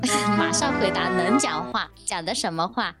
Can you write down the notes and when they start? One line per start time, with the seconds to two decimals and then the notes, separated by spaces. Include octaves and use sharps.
0.07 G#3 G#4
0.37 E4
0.53 E2
0.60 E4
0.67 D4
0.97 B2 F#4
1.27 G#4
1.42 B2